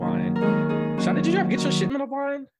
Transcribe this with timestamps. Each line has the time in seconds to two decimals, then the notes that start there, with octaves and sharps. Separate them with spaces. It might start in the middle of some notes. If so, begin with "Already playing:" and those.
Already playing: D#3 F#3 A#3 C#4 D#4 G#4 A#4
0.36 A#4
0.41 D#3 G#3 C#4 D#4 G#4
0.69 D#4 G#4
0.97 D#3 F#3 A#3 C#4 F#4
1.53 D#3 F#3 C#4 F#4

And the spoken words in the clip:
wine. Sean, did you ever get your shipment of wine?